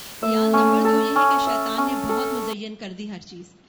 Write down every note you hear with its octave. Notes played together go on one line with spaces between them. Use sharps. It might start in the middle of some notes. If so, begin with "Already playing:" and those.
A3 E5
C#4
A4
C#4
E5
C#4
A4